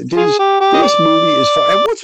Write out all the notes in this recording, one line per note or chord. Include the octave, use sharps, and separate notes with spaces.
F4 G#4
G4
G4
D#5
D5